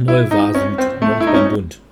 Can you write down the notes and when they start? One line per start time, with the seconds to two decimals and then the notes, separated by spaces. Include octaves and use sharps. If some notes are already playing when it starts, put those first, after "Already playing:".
0.08 E4
0.31 D#4
0.55 C#4
0.78 C4
1.02 A3
1.20 E4
1.27 D#4
1.34 C#4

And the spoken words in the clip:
Neue War Süd, nur nicht beim Bund